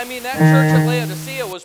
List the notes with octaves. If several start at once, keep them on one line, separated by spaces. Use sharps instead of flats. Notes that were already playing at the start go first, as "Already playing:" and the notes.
D#3